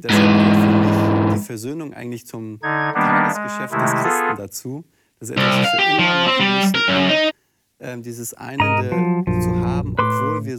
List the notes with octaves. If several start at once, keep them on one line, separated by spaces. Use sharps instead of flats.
G#2 E3
D3 D#4 G#6
D#3 G3 A#3 B3 D4
G#3
C3 D#3 G#3 A3 E4
B3 F4 G#4 A4
C2
F5
G4
F3
C4
G3
A#4
F#2
D#4
G#2 A#4 D#5 A#5
F3 F#3
A#1 F#2 F3
A2 B4 C6 D6